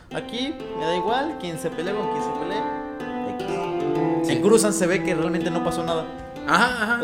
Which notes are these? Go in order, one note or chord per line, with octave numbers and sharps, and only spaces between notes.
C4
A3
C4
C4
B3
A3
B3
C4
D4
C4
B3
G3
F3
F3
D3
E3
E3
B3
C4
D4